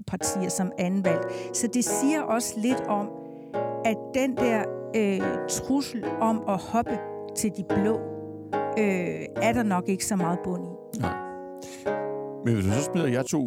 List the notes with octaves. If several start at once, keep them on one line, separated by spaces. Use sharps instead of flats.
D#3 A#3 C#4
A#2 F#3 B3 F#4
E3 G#3 B3
C#3 E3 A#3 E4
A#2 G#3 C#4
B2 G#3 C#4 F#4
D#3 F#3 B3 F#4
G#2 E3 B3
D#3 G#3 D#4
G#2 D#3 A#3 E4
D#3 G#3 C#4
A#2 A#3 D#4
D#3 G#3 B3
F#3 C#4 F#4
C#3 G#3 D#4
B2 F#3 B3 D#4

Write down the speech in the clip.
partier som anvalgt. Så det siger også lidt om, at den der øh, trussel om at hoppe til de blå, øh, er der nok ikke så meget bund i. Nej. Men hvis man så smider jeg to